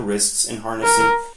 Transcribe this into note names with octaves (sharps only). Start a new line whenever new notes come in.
A#4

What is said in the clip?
risks and harnessing